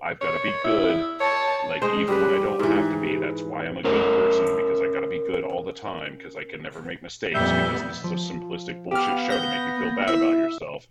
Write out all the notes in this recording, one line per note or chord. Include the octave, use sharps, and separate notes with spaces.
C#5
E4
C#5 A5
G#3 C5
G3 G4 B4
G#2 E3
C#4 A#4 C5
F2 A#2 G3 B3 E5 G6
F3
B3 G4 F5 F6
G6 A#6
A#3
E4 E5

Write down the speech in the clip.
I've got to be good. Like even when I don't have to be, that's why I'm a good person because I got to be good all the time because I can never make mistakes because this is a simplistic bullshit show to make you feel bad about yourself.